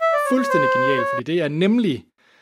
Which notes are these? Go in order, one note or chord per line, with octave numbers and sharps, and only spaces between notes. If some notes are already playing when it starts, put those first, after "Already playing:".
E5
D5
C#5
C#5
C5
C#5